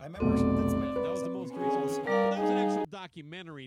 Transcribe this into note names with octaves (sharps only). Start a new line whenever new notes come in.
F1 B1 C4 A4 D5
B4
C#4 G#4
G3 A#4 D5 F5
D#4 G#4